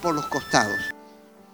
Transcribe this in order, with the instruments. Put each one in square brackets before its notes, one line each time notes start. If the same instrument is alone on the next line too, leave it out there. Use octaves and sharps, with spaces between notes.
[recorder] E6
A6